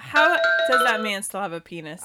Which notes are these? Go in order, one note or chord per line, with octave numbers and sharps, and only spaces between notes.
E5 F6 G6
E5
F6 G6
E5
E6 F#6
B4